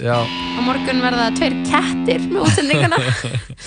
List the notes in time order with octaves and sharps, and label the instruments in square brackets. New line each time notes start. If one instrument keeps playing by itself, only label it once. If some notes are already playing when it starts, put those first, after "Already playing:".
[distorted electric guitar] F2 B5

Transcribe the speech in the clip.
Já, Á morgun verða tveir kettir með útsendinguna.